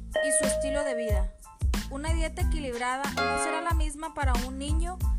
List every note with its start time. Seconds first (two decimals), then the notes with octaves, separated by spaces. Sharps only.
0.16 D#5
3.17 C#4 G#4 F5